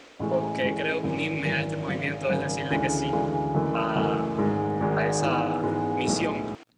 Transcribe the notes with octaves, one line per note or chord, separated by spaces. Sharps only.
A1 A2 G#3 C#4
A1 A2 G#3 C#4
G#1 F#2 E3
G#1 F#2 E3
G#1 F#2 C#3
G#1 F#2 C#3
D2 C#3 E3 G#3
D2 C#3 E3 G#3
F#1 F#2 E3 A3
F#1 F#2 E3 A3
G#1 G#2 G#3
G#1 G#2 G#3
G#2 E3 G#3 B3
G#2 E3 G#3 B3
B1 A2 G#3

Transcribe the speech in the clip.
porque creo que unirme a este movimiento es decirle que sí a, a esa misión